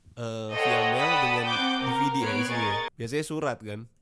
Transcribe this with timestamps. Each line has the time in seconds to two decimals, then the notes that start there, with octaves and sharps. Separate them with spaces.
0.52 A4 C5 C#5 D#5 F#5 G5
0.97 D5 F#5 G5 A5 B5 D#6
1.45 C4 F#5 D6 G6
1.81 A#4
2.21 B3 C#5 B5 F#6 C7 D7
2.50 G#4 A#4 D#5 C#6 G#6 A6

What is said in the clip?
eh, via mail dengan DVD ya isinya. Biasanya surat kan.